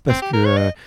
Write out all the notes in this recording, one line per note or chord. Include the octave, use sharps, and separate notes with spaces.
C4
G4
A#4
C#5
D#5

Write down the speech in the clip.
parce que euh,